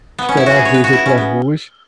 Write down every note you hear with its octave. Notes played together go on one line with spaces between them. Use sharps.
B3
C#4
E4
F#4
G#4
C#5
B4
F#4
E4
C#4
B3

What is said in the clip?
esperar a Veja ir para as ruas